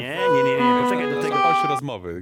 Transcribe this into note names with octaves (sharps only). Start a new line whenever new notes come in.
B4
B3 B5
G#4
G4